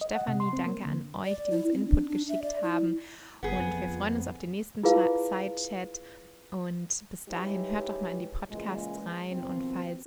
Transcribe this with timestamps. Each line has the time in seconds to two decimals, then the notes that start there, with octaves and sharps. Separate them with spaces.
0.01 D#5
0.15 F#5
0.28 C3
0.40 C6
0.53 C4
0.66 A#3
0.86 D3
1.25 D5
1.51 E4
1.72 C4
1.87 D4
2.09 D4
2.29 E5
2.42 D5
2.63 E4
3.43 G1 B3 G#4
3.57 F2
4.83 E4 F4 G#4 B4 F5
7.29 G#3 D#4 E4 G4 B4 C#5
8.50 A#2 C#3 E3 G#3
9.31 D#2 B2 F3 C4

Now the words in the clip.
Stefanie. Danke an euch, die uns Input geschickt haben. Und wir freuen uns auf den nächsten Side-Chat Und bis dahin hört doch mal in die Podcasts rein und falls